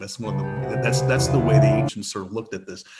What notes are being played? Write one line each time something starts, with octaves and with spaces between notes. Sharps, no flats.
C#2 A4
G4 G#4
C3
F#4
G4
C#2
E2 F#4
F4
E4
C#3 F4
D4